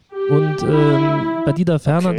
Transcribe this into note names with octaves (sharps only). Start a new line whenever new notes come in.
G4
E4